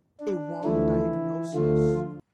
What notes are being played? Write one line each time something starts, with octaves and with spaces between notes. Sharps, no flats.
D4
D2 D3 E3 F3 A3 E4
D2 D3 F3 A3 F4